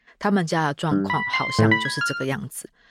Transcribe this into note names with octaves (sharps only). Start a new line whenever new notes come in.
G2
B5
C6
A2
B5
G#6
F6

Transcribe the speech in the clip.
他们家的状况好像就是这个样子。